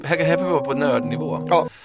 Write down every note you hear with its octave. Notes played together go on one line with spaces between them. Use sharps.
C#5
C4
B3
D#3
B4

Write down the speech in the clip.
här, här får vi vara på nördnivå. Ja,